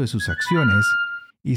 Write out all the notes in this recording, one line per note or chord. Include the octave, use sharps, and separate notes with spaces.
G#6
F#6
A6
B5
F6